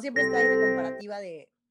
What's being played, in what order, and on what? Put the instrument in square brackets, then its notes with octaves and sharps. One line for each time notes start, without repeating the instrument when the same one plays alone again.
[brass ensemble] C2 C3 C4 [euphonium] A4 [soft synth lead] A#6